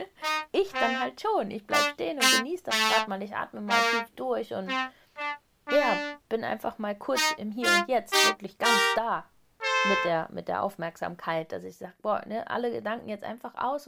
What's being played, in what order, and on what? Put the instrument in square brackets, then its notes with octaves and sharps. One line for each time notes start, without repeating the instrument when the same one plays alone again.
[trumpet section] D#4
C4
D4
C4
A3
A#3
C4
D4
D4
D#4
F4
D#4 G4
G4 A#4
A4 C5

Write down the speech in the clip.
ich dann halt schon. Ich bleibe stehen und genieße das gerade mal. Ich atme mal tief durch und ja, bin einfach mal kurz im Hier und Jetzt, wirklich ganz da mit der, mit der Aufmerksamkeit, dass ich sage, boah, ne, alle Gedanken jetzt einfach aus